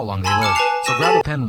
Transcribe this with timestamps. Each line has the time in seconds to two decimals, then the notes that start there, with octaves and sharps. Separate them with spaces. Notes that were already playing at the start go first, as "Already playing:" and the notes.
0.24 G#5 A5 B5 C6 E6 G#6
0.42 A5 D6 F6 C#7
0.55 B4 G#5 A5 F#6 C7 F7
0.84 C#6 E6 A#6 D#7 E7
1.01 G4 A4 G#5 A5 A6 B6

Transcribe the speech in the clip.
long they live. So grab a pen